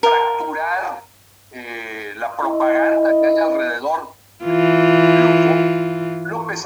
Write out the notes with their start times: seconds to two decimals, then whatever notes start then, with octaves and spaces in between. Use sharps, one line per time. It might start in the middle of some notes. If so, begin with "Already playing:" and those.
0.03 A#4
2.44 E4 D#5
4.44 E3 F4